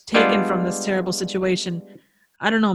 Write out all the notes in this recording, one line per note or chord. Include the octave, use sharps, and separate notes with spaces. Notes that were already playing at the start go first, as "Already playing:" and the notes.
G3 G#3 B3 D4 F4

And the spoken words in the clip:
taken from this terrible situation. I don't know.